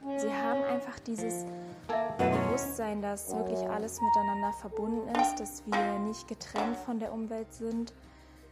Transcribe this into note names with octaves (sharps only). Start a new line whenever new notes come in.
C#4
F3
A#3 A4 E5 G#5 A5
F#2 B2 A3 E4 B4 D#5 F#5
C#4 E4 A#5 C6
F#2
A#5
A4
D4 G5
C4 D#4 F4
D3 F#3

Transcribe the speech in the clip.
sie haben einfach dieses Bewusstsein, dass wirklich alles miteinander verbunden ist, dass wir nicht getrennt von der Umwelt sind